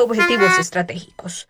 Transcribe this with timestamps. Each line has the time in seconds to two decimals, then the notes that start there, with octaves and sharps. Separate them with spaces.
0.19 F4
0.39 F#4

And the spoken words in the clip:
objetivos estratégicos.